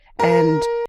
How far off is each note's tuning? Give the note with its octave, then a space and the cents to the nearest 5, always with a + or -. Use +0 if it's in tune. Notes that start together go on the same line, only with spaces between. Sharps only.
A#4 +10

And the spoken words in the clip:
and